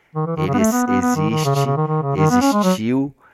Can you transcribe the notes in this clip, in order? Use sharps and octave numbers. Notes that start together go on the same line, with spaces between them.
D#3
E3
D#3
C#3
B3
A3
B3
B3
B3
D#3
D#3
C#3
C#3
C#3
D#3
D#3
C#3
D#3
B3
C#4
G#3
F#3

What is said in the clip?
Ele existe, existiu